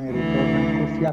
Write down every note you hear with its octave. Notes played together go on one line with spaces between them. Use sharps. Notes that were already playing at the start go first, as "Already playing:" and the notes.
D2 E3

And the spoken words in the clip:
in ritorno in cuffia